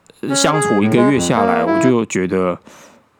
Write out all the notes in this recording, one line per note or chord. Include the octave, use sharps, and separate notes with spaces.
C#4
G#4
A2
G#3
F2
A#3
E4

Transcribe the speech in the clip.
相处一个月下来，我就觉得。